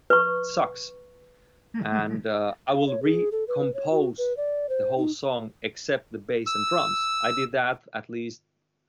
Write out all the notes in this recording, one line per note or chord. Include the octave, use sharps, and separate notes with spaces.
B4 C#6
F5
C#5
G#4
A4
B4
C#5
F#4
B4
D5
C5
D#4
E6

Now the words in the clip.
It sucks, and uh, I will recompose the whole song except the bass and drums. I did that at least